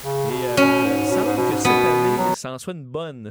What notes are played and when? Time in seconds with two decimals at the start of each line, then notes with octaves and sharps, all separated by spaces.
0.04 C#3
0.31 B2
0.57 B2 C#4
0.84 G#2
1.11 B2
1.25 G#2
1.38 B2
1.52 G#2
1.65 B2 B3
2.18 F#3